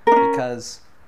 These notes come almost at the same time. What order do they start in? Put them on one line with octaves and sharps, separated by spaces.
A#4 D4 C#4